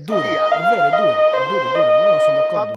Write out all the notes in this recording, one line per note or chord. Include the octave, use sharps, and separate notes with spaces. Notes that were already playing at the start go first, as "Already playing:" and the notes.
D#5
F5
D#5
C5
D#5